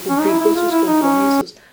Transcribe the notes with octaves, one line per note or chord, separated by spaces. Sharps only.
C#4
D#4
E4
E4
F4
E4
D#4
C#4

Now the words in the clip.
cumplir con sus compromisos,